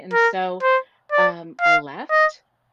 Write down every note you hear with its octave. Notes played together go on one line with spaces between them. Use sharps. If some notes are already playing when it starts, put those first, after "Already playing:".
A#4
C5
D5
F5
D#5